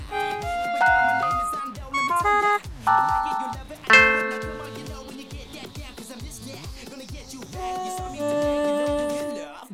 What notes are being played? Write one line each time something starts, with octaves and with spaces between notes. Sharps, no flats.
G#4 G5
F5
F#5 A#5 F#6
D#6
C#6
F4
G#4
G#4
G5 A5 A#5 D6 E6 F#6
A3 C5
F#4
D4